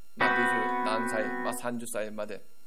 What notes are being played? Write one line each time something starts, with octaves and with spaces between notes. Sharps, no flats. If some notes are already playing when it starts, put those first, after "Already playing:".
B3 C4 F#4 B4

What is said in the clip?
まあ、20何歳、まあ、30歳まで